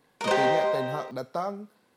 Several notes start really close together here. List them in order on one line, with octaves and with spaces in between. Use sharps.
A#4 D#5 C5 G4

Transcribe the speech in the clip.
Kita ingat Ten Hag datang